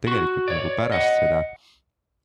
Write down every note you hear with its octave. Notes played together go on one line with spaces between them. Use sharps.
F#4
C#5 D5
D#5 F#5